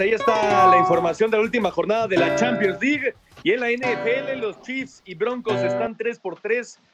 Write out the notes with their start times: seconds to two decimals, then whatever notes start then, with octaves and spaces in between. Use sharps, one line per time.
0.20 C#5
0.28 B4
0.35 A#4
0.42 G4
0.50 A#2 F#3 F#4
2.16 C#3 G3 E4
3.83 C#3 E3 G3 B3
5.48 B2 G3 B3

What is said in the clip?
Ahí está la información de la última jornada de la Champions League. Y en la NFL, los Chiefs y Broncos están 3 por 3